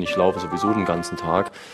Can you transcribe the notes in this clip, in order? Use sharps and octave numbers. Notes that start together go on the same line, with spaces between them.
D5
C5
A4
G4
F4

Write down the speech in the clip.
Ich laufe sowieso den ganzen Tag.